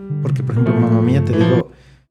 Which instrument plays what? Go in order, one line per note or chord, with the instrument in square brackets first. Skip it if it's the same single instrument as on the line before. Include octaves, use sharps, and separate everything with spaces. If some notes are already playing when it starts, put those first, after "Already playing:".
Already playing: [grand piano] G3
[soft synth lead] D3
C3
A#2
[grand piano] A#3
[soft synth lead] A2 [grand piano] F3 A3
[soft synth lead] G2
[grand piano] E3
[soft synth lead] A2 [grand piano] F3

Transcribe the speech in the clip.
Porque, por ejemplo, mamá mía, te digo,